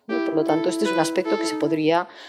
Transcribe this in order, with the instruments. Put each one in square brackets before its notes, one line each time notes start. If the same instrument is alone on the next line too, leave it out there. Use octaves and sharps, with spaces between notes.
[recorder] E4 [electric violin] G4
[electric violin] A4
B4
[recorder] E4 [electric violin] A4
[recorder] E4
D#4
E4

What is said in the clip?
¿Eh? Por lo tanto, este es un aspecto que se podría